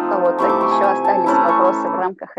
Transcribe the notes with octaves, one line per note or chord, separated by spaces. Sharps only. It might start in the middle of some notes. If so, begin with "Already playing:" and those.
Already playing: F3 A3 C4 D#4
C3 E3 A3 C4 C#6
D6
C#6
G#5
G#5
A5
E3 A3 C#4 E4 A#5
C#6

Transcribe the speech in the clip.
кого-то еще остались вопросы в рамках